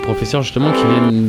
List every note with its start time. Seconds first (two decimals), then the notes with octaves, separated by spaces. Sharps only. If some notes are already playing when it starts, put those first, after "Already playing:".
Already playing: G4
0.60 E3 G3 C4 A4